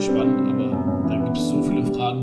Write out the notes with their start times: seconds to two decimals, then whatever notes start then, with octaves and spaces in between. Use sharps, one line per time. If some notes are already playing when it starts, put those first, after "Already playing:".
Already playing: D3 G3
0.08 C4
0.24 C4
0.40 C3
0.55 B3
0.72 F#2
0.88 F#2
1.04 E3
1.20 B3
1.36 D3
1.52 G3
1.68 G3
1.84 G3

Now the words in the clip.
spannend, aber da gibt es so viele Fragen